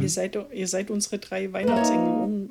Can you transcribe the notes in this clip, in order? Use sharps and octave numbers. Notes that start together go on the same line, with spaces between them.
A#3 D#4 B4 C#5 E5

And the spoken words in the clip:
Ihr, seid, doch- ihr seid unsere drei Weihnachtsengel. Irgend,